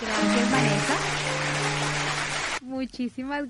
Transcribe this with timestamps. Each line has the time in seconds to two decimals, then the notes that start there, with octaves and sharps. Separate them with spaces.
0.18 G#3 D#4
0.53 D3 G#4
0.88 D3 G4
1.23 C5
1.59 G#4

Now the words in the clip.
gracias, Vanessa. Muchísimas